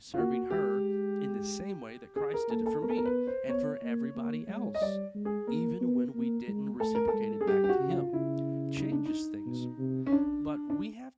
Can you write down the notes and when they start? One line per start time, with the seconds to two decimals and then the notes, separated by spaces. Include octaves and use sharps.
0.14 F4
0.18 A#3 F#4
0.50 G#3 G4
2.16 G#4
2.34 A#4
2.49 A#3 A4
2.66 A4
2.82 B3 A#4
2.90 A4
2.97 A#4
3.05 B4
3.27 C5
3.49 B3 C#5
3.83 A#3
4.15 A#3
4.48 G#3
4.74 D#5
4.81 G3 D5
5.15 G#3
5.25 G#4
5.47 A#3 A#4
5.81 B3
6.14 A#3
6.48 G#3
6.80 A3 A4
6.95 A#4
7.08 A4
7.13 G#3
7.41 G#4
7.46 G3 G4
7.64 G4
7.69 F#4
7.79 C#3
7.90 F4
8.13 C#3 E4
8.80 D#4
8.92 D4
9.06 D#4
9.46 B2
9.78 C3
10.06 C#4
10.12 D4
10.70 D4